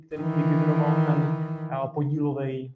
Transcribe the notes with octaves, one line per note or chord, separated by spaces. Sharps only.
D#3 E3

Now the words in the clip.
který vygeneroval ten podílový